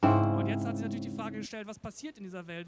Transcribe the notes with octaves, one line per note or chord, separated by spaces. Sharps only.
G#2 C#3 C4 E4